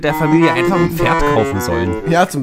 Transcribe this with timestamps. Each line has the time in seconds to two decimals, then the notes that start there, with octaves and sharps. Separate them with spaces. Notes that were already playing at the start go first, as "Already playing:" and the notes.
0.08 D#3
0.23 D#3
0.40 E3
0.55 F3
0.72 F3
0.99 F3
1.04 E3
1.20 D3
1.36 C#3
1.53 B2
1.69 A#2
1.85 A2
2.01 G2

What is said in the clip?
der Familie einfach ein Pferd kaufen sollen. Ja, zum